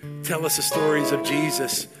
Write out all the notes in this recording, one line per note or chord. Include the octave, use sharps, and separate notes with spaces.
G#5
G#3 B4 C#5
E4
G3 F4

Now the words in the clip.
tell us the stories of Jesus,